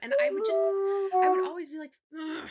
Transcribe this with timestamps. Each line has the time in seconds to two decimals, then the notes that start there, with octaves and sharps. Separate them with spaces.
0.11 C#5
0.18 D5
0.29 G4
0.39 A4
0.49 G4 E5
1.12 F#4 F#5